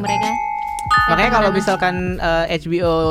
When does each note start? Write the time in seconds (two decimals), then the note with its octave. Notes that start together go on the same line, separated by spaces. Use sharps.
0.06 G#5 A5 C7
0.27 C#7
0.91 D#6 F#6 A6 F7 G7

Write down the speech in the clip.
mereka Makanya kalau misalkan eh, HBO